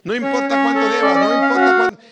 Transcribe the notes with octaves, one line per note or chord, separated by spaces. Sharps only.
C#4 C#5
C#4 C#5
A4 C#5
C#4 D5
D5
D#5
C#4
F5
F#4
F5